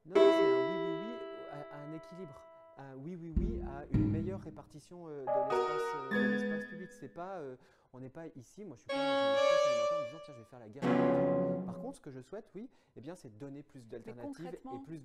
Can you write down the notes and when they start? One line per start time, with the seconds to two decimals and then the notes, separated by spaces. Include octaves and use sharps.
0.15 E4 G4
3.36 F4
3.94 G#2
5.27 D5 D#5 G#5
5.50 F#4 A#4 D#6
6.11 G#3 B3 G#6 A6
8.89 C#4 C#5
9.35 D5
10.82 F2 C#3 F#3 B3 C#4 F4